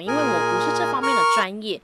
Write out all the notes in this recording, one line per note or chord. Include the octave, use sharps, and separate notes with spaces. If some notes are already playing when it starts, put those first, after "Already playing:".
A#2 G#4 A#4 G#5
A#4 C#6 F6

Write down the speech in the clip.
因为我不是这方面的专业。